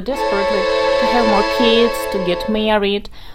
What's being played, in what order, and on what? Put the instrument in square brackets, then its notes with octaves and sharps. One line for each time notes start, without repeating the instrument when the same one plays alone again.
[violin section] E4 A4 C5 C#5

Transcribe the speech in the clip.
desperately to have more kids, to get married.